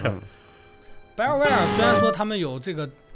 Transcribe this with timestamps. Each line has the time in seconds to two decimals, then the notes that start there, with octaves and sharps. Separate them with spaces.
1.45 G2 G#4
1.83 D5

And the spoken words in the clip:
对嗯 b e r w a r e 虽然说他们有这个。